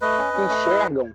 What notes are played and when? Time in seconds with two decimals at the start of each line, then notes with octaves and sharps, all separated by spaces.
0.01 A3 B4 D#5
0.18 C#4
0.33 C#4
0.49 A3
0.65 E4